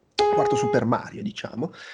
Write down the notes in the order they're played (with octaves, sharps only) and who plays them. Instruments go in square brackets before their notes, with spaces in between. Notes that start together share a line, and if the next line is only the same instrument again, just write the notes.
[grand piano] G#4